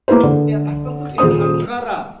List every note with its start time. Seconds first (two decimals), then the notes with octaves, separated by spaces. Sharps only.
0.08 A#3 E4 B4 C5
0.23 D3
1.18 D#1 C#3 C5 D#6